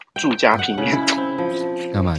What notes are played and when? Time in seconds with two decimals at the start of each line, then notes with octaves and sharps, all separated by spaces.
0.16 G5
0.59 F#5
0.78 C#3
0.92 E4
1.17 C4
1.38 F3